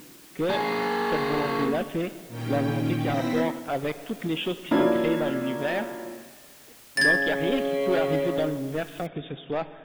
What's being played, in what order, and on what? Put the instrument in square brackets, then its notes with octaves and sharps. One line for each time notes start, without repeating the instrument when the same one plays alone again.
[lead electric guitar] A#3 G#4
[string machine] A#2 D#3 C#4 G5
B3 E4 C5 E6 A#6 B6
[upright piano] F3 F#3 A#3 C#4 D4 E4
[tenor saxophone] C#3 [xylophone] G#6 A6